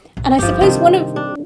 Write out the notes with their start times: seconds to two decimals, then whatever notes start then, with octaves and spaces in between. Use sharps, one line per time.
0.17 A#1
0.39 G1 D#3 F3 G4
0.61 G2 C3 D#3 C4
1.16 D4